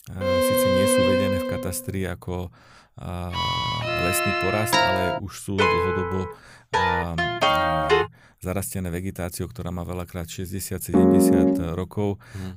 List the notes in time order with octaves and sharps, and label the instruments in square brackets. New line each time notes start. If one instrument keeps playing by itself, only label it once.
[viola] B3 C5
[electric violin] B5 C#6
[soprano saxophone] F4 [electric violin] D#5 E6
[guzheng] E4 A#5 [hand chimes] C5 F5 [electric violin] F6
[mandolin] A4 B4 G#5 C6
A#4 B4 G#5 A5
F4
D#4 C#5 F5 G5
F4 F#4 G#4 A4
[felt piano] F#3 G#3 A#3 [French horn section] C#4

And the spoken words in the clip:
síce nie sú vedené v katastri ako lesný porast, ale už sú dlhodobo zarastené vegetáciou, ktorá má veľakrát 60-70 rokov hmm.